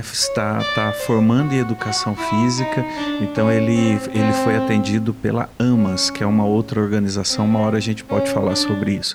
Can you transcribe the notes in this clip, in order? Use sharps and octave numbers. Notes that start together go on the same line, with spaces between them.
C#5
D5
C5
F#4
F#4
E4
D#4
D4
C#4
C4
C4
C#4
C4
C#4
D4